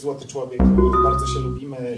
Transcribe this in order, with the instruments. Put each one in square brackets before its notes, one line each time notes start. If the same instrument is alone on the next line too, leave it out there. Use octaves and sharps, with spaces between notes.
[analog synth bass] C2
[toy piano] F#4
D#6